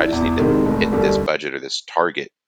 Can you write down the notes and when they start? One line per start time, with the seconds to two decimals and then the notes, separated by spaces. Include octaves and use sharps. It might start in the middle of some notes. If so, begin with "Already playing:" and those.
Already playing: D4 E4
0.12 E2
0.39 C3 D#3 G#3
0.66 F1
0.92 D#2 D3 G3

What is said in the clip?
I just need to hit this budget or this target